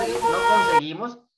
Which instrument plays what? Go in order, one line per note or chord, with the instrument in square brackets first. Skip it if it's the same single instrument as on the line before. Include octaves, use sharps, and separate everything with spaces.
[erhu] A#4